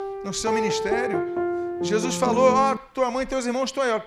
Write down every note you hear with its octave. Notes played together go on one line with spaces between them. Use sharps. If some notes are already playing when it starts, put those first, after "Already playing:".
Already playing: G4
A4
A4
G4
F4
F4
F3
F3
A3
A3